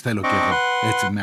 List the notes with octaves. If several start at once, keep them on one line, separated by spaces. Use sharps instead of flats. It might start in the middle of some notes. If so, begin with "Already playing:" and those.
C4 D4 D#5 C#6 D6
B4 F#5 C6